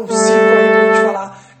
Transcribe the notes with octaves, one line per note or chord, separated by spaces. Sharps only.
G3 A3 A4